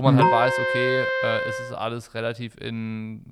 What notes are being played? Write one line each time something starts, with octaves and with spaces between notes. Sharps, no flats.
F#4 C5 A#5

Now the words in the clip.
man halt mhm. halt weiß, okay, äh, es ist alles relativ in